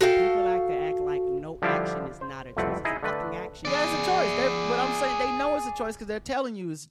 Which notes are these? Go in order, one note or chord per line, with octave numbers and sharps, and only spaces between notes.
F#4 A4 F5 G5
D3 F3 G3 E4 F4 G4
C5
C2 F2 A3 C4 B4 F#5
D#4 E4 G#4 D#5
D3 A3 B4
G#4 D5